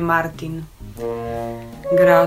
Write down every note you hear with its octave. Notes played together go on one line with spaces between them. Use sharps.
A#2
C#5